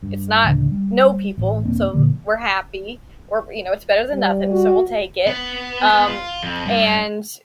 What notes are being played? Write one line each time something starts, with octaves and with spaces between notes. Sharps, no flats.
G2
A1 D2 C#3 D4
G3
A1
E1 A#3 C4 D4
A#2 D3 F3 A#3
G3
F#4
B3
F4
F2
G2